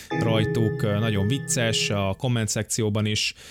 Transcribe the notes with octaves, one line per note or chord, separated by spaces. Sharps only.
C3 D#3 E3 G#4 A6